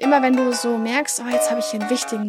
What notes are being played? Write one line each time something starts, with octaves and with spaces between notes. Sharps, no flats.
B2 G4 E5
A4 C5
E3 B4
D3 D#5
D4 F#4
C#3